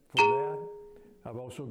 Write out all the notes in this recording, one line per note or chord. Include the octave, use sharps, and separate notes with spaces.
G#4 A#5 E7 G7